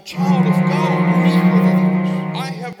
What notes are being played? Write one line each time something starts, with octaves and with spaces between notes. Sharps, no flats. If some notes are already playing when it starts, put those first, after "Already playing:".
D#3 F3 F#3